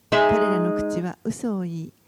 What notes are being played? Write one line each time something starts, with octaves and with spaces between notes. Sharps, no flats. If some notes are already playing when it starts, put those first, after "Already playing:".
G#3 D#4 E5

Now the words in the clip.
彼らの口は嘘を言い、